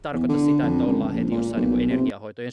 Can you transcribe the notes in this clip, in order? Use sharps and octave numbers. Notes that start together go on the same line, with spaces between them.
E2
D3
F2
C#2
A#1
A#2
B1
C3